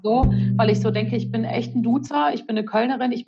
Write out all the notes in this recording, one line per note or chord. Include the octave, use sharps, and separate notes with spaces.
B2 G3